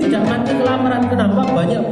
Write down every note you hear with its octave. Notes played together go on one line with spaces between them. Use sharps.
F3 G3
E2 B2 C#4
C#3 E3 C#4
A2 D4
G2
D2 C5